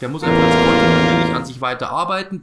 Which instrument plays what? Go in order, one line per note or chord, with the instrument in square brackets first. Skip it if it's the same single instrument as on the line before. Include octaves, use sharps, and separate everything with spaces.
[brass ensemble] A1 E2 A#3 F4 A#4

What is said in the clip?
Der muss einfach jetzt kontinuierlich an sich weiter arbeiten.